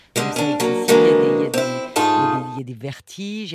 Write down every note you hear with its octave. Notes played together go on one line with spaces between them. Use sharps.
D3 G3 G#3
C#4 D4
F#3 A#3
D3 E3 F#3 G#3 A#3
C4 E4
G#2 A3 D#4 F4 G#4 A5